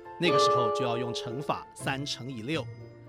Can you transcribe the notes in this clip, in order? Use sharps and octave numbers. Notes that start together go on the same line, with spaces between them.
G#4 A4 D5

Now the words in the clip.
那个时候就要用乘法三乘以六。